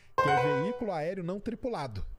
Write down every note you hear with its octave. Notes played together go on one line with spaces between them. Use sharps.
C5
F#5
B4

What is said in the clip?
Que é veículo aéreo não tripulado.